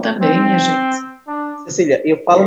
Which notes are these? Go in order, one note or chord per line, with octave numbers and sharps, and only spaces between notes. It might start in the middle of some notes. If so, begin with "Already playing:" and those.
C4
D4